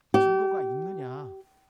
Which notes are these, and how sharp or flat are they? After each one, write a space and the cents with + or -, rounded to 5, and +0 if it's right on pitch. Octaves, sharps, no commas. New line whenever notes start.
G4 -30